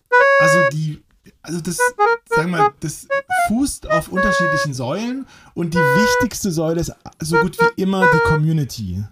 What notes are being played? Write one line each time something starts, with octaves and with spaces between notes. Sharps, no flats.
B4
C#5
B4
G#4
A#4
A#4
G#4
C#5
F#5
F5
D#5
C#5
B4
A#4
A#4
B4
A#4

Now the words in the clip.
Also die, also das, sagen wir mal, das fußt auf unterschiedlichen Säulen und die wichtigste Säule ist so gut wie immer die Community.